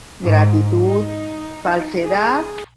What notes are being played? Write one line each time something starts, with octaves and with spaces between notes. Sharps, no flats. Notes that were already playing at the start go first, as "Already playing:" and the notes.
G#2
D#4
G#4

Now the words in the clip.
gratitud, falsedad